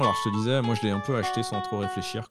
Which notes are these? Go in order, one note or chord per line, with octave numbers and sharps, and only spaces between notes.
A4 B5 C#6
A4
G#4
D5
F#4
F#4
F#4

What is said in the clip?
Alors, je te disais, moi, je l'ai un peu acheté sans trop réfléchir.